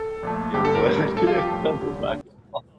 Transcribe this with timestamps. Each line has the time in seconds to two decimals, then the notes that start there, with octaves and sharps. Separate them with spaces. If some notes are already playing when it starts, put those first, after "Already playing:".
Already playing: A4
0.23 A#1 A#2 A3
0.54 G1 G2 D3 G4
0.65 A4
0.75 A#4
0.86 A1 A2 G3
1.17 C2 C3 F3 A4
1.27 F4
1.37 G4
1.48 A1 G2 F3 A3
1.79 F1 D#2 D3 G3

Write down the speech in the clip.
Eu vou na direção do vagão.